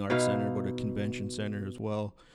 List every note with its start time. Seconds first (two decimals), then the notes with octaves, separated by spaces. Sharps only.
0.10 B2 D#4 E4 F5